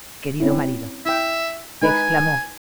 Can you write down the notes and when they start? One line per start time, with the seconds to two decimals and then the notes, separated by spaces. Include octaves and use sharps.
0.40 C4 C#4 E4
1.06 E4 E5 G5
1.82 G#3 D#4 B4 G#5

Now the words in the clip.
querido marido. exclamó,